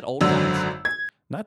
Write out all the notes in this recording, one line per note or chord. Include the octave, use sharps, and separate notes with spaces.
G#1 F#2 D3 F#3 E6
G#6